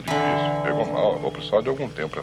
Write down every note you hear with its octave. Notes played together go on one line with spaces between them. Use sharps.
D3 E3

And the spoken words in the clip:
difícil. Pegou mal. Vou precisar de algum tempo para